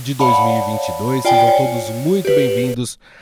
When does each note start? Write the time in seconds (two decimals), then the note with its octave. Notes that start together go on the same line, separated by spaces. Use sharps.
0.19 C#5 D5 F5 F#5 A5 B5
1.25 F4 D5 G5 G#5
1.47 C#5
2.25 G4 B4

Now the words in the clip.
de 2022. Sejam todos muito bem-vindos